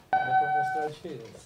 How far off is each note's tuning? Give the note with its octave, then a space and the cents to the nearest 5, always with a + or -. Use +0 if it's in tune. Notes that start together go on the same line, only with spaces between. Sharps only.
F#5 +40